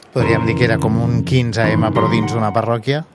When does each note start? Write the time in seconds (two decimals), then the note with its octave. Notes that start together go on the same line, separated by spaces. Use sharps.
0.20 F2 C#3 E3 A#4 C5
1.64 G2 C3 D#3 E3
1.95 C2 D#3 F#3 G4 A#5 C6
2.23 F#5